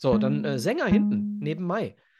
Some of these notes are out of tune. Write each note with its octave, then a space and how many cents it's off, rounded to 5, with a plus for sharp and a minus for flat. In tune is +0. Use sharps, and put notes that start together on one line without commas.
G#3 +35
G#3 -5